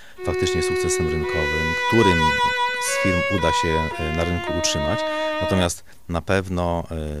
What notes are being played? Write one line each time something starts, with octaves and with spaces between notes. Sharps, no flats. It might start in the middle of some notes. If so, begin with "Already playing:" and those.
F#4
B4
C#5
B4
F4
D#4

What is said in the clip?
faktycznie sukcesem rynkowym, którym z firm uda się y, na rynku utrzymać. Natomiast na pewno